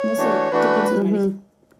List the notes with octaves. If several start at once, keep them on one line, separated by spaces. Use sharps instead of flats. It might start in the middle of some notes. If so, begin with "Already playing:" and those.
Already playing: C#5
E3 A3 D4 F#4
E3 A3 D4 F#4 B4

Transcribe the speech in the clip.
No sé, ¿qué piensas, María?